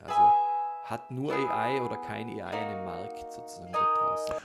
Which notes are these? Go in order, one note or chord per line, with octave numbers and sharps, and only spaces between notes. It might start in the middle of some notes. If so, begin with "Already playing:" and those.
G#4 B4 E5 G#5
B3 E4 G#4
A#3 D#4 F#4
D#4 A#4 D#5 G#5